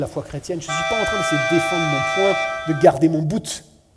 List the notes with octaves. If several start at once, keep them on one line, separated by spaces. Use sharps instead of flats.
E5 G5 D6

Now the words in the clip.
la foi chrétienne. Je ne suis pas en train d'essayer de défendre mon point, de garder mon bout.